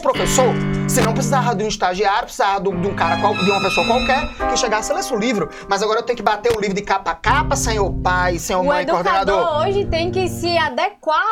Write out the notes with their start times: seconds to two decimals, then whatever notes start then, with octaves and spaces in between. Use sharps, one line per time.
0.15 D3 G3
2.69 G#2 C3
3.01 G#5
3.35 D#6 E6
3.76 B2 A#3 C4
4.39 C4 D#4 G4
7.26 A1 C3
9.47 F#2 A#2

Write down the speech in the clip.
professor. Se não precisava de um estagiário, precisava de um cara, qual- de uma pessoa qualquer que chegasse e lesse o livro. Mas agora eu tenho que bater o livro de capa a capa, senhor pai, senhor O mãe, educador coordenador. hoje tem que se adequar